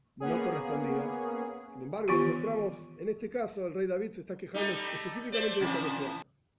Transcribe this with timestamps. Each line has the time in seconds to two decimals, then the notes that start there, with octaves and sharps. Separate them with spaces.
0.20 A#3 B3 C#4 G#4
2.08 D#3 E3 B3 F4 G4
4.54 G3 A3 D#4
5.32 A3 C5 D5
5.60 C3 E3 F3